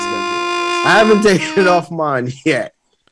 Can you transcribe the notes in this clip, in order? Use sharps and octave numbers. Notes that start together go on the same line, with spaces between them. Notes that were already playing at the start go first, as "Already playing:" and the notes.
Already playing: F4
D#4
D#4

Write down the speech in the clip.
schedule list. I haven't taken it off mine yet.